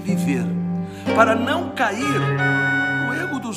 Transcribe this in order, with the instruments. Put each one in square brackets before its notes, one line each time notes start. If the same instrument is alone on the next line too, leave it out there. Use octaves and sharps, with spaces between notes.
[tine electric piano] F3
[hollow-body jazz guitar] G2 C4 C#4 A#4
[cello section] C#3 [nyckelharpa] G#4
[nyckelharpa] F#5